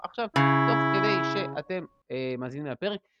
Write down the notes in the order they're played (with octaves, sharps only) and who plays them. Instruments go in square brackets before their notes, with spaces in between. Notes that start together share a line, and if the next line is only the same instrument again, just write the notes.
[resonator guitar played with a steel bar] C#3 [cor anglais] E4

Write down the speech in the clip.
עכשיו, תוך כדי שאתם אה, מאזינים לפרק,